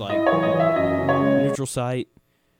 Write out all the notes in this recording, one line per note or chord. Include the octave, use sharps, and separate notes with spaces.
E4 D#5
C#5
E3
D#5
E3
E5
F#2 D#5
C#3
C#5
G#3